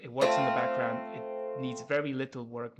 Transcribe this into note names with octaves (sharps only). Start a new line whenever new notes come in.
A3 C4 F4